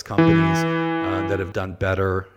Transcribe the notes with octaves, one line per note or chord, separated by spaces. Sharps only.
E3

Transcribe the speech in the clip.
companies uh, that have done better.